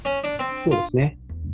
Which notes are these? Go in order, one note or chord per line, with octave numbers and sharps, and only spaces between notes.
C#4
D4
C4
F4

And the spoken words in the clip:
そうですね。